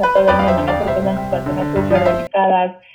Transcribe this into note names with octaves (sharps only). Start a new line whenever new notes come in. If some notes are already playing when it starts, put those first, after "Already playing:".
B4
C5
F2 B4 D5
F5
F2 C5 E5
D3
F2 D5 F5
C3 C5 E5
C3
G3
C3
D3
D3
G2
F3 F5
C5 E5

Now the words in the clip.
a todo el mundo no porque son situaciones súper delicadas